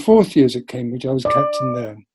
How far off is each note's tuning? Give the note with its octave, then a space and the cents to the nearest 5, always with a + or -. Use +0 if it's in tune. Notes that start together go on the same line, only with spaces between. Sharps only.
D5 +20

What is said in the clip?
fourth years at Cambridge, I was captain there.